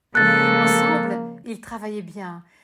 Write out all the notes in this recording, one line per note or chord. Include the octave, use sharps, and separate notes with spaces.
C#3 F3 G#3 A#3 A4 F#6 A6